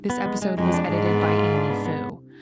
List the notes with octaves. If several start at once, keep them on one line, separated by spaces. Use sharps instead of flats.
B3
G#3
G#3
F2 G#3
D4
G#2 G#3
B3
F4
F4
D4
B3
B3